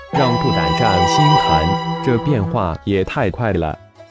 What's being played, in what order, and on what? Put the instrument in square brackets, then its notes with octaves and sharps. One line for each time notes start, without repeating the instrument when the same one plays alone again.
[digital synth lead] E3 [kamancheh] G4 B5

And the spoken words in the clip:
让不胆战心寒。这变化也太快了，